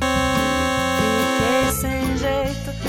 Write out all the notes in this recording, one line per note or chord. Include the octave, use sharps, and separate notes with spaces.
C4 C#5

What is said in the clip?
Fiquei sem jeito